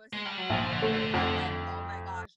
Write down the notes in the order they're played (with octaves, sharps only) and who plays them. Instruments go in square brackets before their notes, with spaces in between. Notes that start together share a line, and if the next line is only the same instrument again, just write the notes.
[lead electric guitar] G#3
G3
F#3
[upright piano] A#1 [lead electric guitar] F3
[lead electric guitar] D3
[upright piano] A3
[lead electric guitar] D3
[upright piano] F2 [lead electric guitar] D3